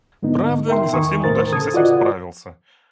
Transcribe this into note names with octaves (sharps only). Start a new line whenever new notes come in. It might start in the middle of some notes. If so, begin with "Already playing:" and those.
G#2 D3 B3 D#4
A#4 E5 G5 C6
E2 D#3 G#5 C#6 D#6
C2 A2 A#4 C5 A6
C#3 A4 D#6 G#6
F4 F#4 B4 D5 D#5 F#5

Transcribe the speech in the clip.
Правда, не совсем удачно с этим справился.